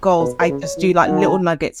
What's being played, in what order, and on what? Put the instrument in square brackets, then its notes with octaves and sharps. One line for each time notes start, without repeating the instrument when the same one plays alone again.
[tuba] B2 [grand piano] B4
[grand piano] B4
[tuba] C#3
[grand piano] C#5
[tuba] E3
[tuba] D#3 [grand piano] F#5
[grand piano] A5
G#5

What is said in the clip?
goals. I just do like little nuggets.